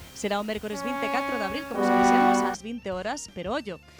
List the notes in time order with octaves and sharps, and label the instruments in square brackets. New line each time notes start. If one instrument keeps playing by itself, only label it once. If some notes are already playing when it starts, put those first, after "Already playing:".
[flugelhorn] C#4
[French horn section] G3 B3 [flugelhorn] F#4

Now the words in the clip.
Será o mércores 24 de abril, como xa dixemos, ás 20 horas, pero ollo,